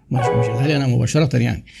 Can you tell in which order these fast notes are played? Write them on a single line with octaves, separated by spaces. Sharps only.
G5 C#5 F#5 B4 G#4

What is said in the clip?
مش مش قالها لي أنا مباشرة يعني.